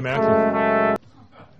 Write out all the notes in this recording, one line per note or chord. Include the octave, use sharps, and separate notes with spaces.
F#2 C#3 G#3 A3
A3